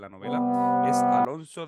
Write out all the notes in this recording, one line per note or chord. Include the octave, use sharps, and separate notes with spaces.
C3 G3 B3